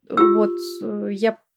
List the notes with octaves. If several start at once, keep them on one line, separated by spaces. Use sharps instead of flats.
F4 G4 E6